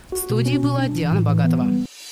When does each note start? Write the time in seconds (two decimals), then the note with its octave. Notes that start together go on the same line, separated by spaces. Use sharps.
0.12 F#4
0.30 B2
0.46 C#4
0.63 B2
0.78 D4
0.95 E3
1.11 A2
1.28 E3
1.44 B3
1.61 G3